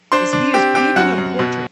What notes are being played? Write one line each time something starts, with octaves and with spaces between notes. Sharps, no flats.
D4 C5 C6
D4
C4 G4 G5
C4 G4 G5
F#2 F#4 F#5
F#2
B2